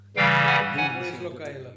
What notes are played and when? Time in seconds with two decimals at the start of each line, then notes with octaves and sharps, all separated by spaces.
0.17 C#3 E3 G3 F5 G5
0.47 F#5 G#5
0.77 F#5 G#5